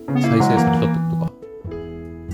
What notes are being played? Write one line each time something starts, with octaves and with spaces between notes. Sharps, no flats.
C#3
B3
A#3 E4
F#3 G#3
E3 A#3